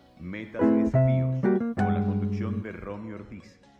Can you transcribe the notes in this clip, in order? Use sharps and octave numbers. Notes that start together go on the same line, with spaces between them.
A3 C4 E4 G#4 B4
C3 E5
G3 A#3 F#4 G4
A#3
G2 G#3 F4 F#4 F#5 G5